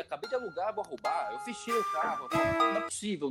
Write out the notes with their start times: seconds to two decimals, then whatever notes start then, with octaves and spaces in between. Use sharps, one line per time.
0.24 F6
1.05 G#4 F6
1.69 D6
2.32 D4 E4 E5 D#6
2.60 A#3 G4 D#6